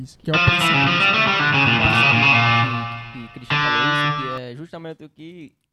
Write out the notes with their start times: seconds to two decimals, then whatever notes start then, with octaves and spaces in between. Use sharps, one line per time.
0.35 F3
0.48 F3
0.61 E3
0.74 C#3
0.88 F3
1.00 G3
1.14 A3
1.27 G3
1.40 D3
1.54 C#3
1.67 A#2
1.80 A2
1.92 A#2
2.03 C#3
2.12 A#2
2.22 C#3
2.32 A#2
3.51 D3